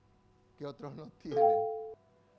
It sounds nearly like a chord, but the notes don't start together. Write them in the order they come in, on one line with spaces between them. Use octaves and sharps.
A4 F5 G5